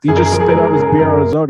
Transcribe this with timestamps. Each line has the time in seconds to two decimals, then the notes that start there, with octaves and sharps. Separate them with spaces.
0.08 F#2 G#4
0.16 A#4
0.25 G#4
0.32 F3 A#4
0.40 G#4
0.49 A#4
0.54 G#3 G#4
0.65 A#4
0.73 G#4
0.77 C#3 A#4
0.88 G#4
0.99 F#2 A#4